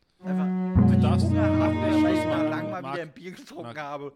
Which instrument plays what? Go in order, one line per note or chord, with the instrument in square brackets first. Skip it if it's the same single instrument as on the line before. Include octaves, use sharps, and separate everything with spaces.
[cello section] F#3
[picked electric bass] F#2 B2 G#3
[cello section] A#2 D#4